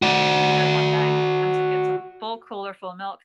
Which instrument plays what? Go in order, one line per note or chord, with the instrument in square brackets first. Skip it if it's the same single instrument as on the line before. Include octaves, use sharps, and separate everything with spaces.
[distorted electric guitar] F#4 D5